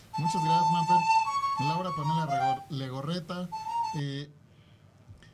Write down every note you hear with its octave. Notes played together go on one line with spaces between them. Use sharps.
A5
A5
A5
C#6
C#6
A5
C#6
A#5
F5
G5
A5
A#5
A5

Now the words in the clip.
Muchas gracias, Manfer. Laura Pamela Legorreta, eh,